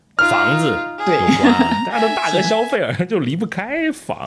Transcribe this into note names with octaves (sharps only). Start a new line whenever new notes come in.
D#4 F4 F6
G#4
A#5
E5 G#5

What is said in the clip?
房子有关，大家都大额消费而就离不开房。